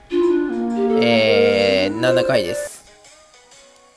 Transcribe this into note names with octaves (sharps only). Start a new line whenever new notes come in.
D4 F4
E4
D4
A#3
G4
A4
A#3 A#4
C4
D4
E4
F4 C5
D5
D5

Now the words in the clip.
えー、7回です。